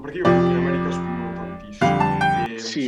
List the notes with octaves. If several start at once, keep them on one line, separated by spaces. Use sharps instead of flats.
F2 C3 F3 D5
F2 D3 G3 F5
A5
G5